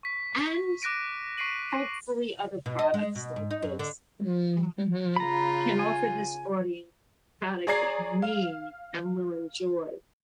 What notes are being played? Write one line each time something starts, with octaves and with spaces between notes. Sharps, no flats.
C#6 B6
D6 F#6 A#6 D7 D#7
C#6 B6 C7 D7 D#7 F#7
B2
D#5
G#3
B2
G#2
D#4
F#2
D3
C#3 F4 A#5 B5
G#5
G#4 C#5 D5 A#5 G#6 C7
F5